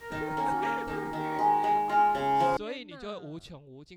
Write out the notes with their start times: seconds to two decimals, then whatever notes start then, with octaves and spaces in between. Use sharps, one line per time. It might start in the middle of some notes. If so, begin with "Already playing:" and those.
Already playing: A#4
0.12 D#3 D#4
0.37 A#3 C#4
0.63 A#3
0.88 D#3 D#4
1.13 D#3
1.39 G#3
1.64 G#3
1.89 G#3 F4
2.15 C#3
2.40 F3